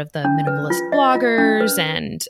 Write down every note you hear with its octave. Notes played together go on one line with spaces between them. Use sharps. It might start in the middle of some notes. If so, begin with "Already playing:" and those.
C#4
B4
F4
D#5
F4
C#4
B4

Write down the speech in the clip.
of the minimalist bloggers and